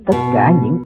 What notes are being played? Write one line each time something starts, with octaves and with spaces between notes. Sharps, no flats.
B2